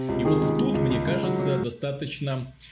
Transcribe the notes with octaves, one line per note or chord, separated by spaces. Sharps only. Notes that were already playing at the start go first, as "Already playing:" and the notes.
Already playing: C3
C#2
D#3 G#4
C#2
G#3
C#2
C#2
C#2
F#3
F#3